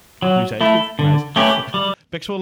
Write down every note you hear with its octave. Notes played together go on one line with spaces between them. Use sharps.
F#3
A3 E4
D3
A3 C#4 G4 B4
G3